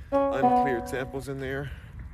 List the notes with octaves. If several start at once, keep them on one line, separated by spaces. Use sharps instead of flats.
C#4
B3